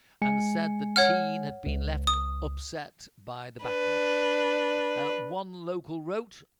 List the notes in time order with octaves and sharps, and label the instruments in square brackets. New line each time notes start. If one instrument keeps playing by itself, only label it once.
[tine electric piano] G#3 G#5 C#7
[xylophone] C#5 F#5 F6
[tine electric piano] C#2
[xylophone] D#6
[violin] D4 B4